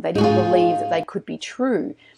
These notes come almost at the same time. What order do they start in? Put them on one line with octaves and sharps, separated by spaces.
D#4 F#4 G#4 F4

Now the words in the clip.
They didn't believe that they could be true.